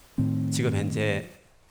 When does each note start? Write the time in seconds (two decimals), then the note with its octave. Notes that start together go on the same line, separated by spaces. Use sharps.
0.18 A2 D#3 C4